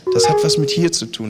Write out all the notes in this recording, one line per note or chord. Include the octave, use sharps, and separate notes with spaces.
F#4
A#4
G#5
G#4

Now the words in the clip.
Das hat was mit hier zu tun.